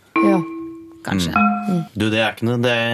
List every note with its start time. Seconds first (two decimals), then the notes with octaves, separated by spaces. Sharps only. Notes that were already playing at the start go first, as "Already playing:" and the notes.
0.16 E4
1.36 G#3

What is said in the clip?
Ja. Kanskje. Du, det er ikke noe, det,